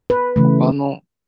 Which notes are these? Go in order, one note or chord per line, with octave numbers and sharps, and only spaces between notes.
B4
C#3 E3 A3